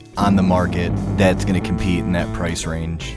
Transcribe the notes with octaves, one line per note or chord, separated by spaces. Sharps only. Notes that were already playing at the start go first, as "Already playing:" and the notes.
F2 A2
G#1 G2
A2